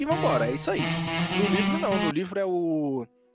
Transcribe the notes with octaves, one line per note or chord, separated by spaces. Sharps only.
D#3
D#3
E3
E3
F3
F#3
G3
G3
G#3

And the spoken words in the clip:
e vambora. É isso aí. No livro, não. No livro é o.